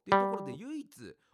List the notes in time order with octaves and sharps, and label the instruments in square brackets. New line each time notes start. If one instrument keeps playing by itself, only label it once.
[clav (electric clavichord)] G3